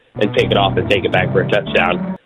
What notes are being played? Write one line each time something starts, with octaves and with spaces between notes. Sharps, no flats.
B2
E1 B2 G3 C4
F#2 A2
C3 D#3 E3 G3
D2 A3
F#3 G3